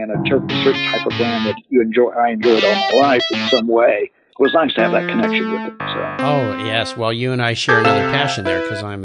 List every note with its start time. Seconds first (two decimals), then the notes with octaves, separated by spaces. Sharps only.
0.14 G1 C2 F#2
0.50 A2 C#3 F#3 C#4
0.75 F4
1.11 A2
2.43 D2
2.56 G3
2.75 G4
2.91 D#5
3.02 B2
3.20 E5
3.33 A2
3.47 E5
4.45 G#6
4.79 F3
5.23 A3
5.80 G1
6.19 C4
7.69 G#4 A4 D6 G6 G#6
7.84 C3 A4 F5 E6 E7
8.45 E4 B4